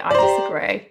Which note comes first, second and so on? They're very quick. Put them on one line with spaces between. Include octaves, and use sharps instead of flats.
D5 C5 A#5 G4